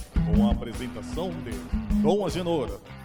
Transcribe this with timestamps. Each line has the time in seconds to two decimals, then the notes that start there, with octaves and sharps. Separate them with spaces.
0.16 E3
0.33 G#3
0.51 B3
1.73 A3
1.90 G#3